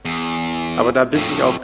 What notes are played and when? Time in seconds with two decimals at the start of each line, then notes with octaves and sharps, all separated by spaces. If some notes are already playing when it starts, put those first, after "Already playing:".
0.05 E2
1.15 F2 A2